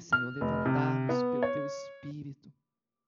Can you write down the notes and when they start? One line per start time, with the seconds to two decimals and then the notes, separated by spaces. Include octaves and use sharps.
0.13 F6
0.41 F1
0.66 C3
1.09 B3
1.43 C#5